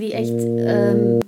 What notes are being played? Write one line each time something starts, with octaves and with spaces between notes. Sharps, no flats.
A#2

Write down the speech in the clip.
die echt ehm,